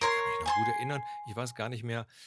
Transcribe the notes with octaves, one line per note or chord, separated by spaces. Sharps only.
A#4 C#5 C6
G#5 A5 C6